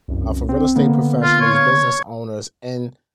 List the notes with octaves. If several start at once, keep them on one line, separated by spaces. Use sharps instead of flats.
C2 F#2
C4
D3 A#3 B3
F4
C#5